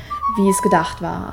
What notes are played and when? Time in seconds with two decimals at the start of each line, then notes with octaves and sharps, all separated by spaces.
0.10 D6
0.22 C#6
0.33 A#5
0.45 B5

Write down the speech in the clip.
wie es gedacht war.